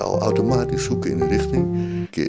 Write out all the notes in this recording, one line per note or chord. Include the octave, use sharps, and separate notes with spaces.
G#2 F3 C5
A#4
G4
F4
C2 C3 D#3 G4
G2 F3
D2 D3 F3 G4
G#2 F3 F4